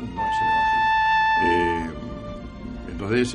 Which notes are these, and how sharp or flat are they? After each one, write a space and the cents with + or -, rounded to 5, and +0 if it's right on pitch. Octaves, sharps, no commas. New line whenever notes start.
A5 +0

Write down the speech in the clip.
no es el Evangelio. Eh, entonces,